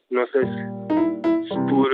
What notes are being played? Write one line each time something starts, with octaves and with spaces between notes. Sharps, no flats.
A#2 G3
D#4
E4
E4
C3 E3 G3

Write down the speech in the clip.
não sei se, se por